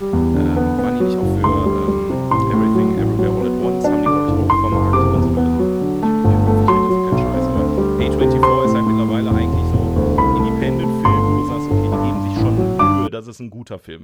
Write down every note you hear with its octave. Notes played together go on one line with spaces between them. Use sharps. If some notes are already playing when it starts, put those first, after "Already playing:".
Already playing: G3
E2
D3
B3
B3
F#3
F#1
D2 C6
G3
G3
C3
A1 C6
A2
F#3
A1
F#3
B3
F#3
D4
D3 D6
F#1
F#1 C6
F#1
C3 D6
E2
B3
F#3
D3
A3
G1
A3
F#3 C6
F#3
B1
C4
D2
G3
D2
C3
C4 C6
A2
A2
A2
E1
E1
E1
D2
C2 B5
A3
C3
A3
G1 C6
D3
D3
G1
G2
G2
A1
F#3
G2 D6